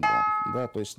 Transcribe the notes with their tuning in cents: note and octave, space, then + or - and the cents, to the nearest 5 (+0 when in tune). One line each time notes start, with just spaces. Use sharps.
G#4 +45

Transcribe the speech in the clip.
было. Да? То есть